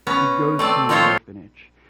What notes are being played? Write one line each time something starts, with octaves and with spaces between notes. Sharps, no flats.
B3 C#4 A#5
A3 C4 D5
F3 C4 D#4 F4 C5 C#5